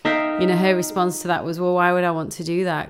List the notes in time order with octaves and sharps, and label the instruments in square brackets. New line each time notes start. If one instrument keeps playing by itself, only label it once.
[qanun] D#4 E5 F5 G5